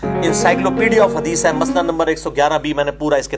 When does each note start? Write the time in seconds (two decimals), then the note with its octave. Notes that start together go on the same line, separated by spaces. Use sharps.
0.03 F#2 C#3 G#3
0.15 F#3
0.27 G#3
0.40 A#3
0.52 C4
0.77 A#3
1.52 C4
1.68 C#4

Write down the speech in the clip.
انسائکلوپیڈیا آف حدیث ہے، مسئلہ نمبر ایک سو گیارہ بھی میں نے پورا اس کے